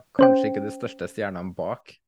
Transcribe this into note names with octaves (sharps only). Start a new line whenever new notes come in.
C#4 C5 G5